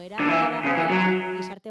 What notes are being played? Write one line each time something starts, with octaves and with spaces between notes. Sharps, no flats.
D3
E3
C#3
E3
F#3